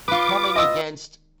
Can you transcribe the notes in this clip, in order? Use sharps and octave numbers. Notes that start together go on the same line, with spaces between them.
F4 B4 D6
D#5 D#6 E6